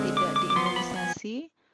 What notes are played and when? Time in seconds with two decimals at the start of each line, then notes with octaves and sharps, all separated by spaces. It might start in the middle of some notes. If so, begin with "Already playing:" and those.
Already playing: D3 G#3 C4
0.17 D6
0.36 D6
0.50 D6
0.56 F3 B3 C6
0.66 C6
0.76 B5
0.96 G#5